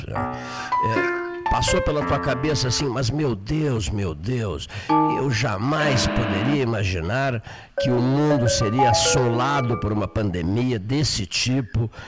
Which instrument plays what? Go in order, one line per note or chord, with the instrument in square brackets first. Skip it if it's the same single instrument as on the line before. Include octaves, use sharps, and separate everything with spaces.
[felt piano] B1
B5
F4
A5
C5
F2
[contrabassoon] D#3 [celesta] G#5 A5 D6
[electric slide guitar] G#3 D#4 E4 D5
[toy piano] C#5
E4
D5
C#5
G#4
G#5
E5
B4
E4
G#4
G#4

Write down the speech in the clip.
Né? É, passou pela tua cabeça assim, mas meu Deus, meu Deus, eu jamais poderia imaginar que o mundo seria assolado por uma pandemia desse tipo.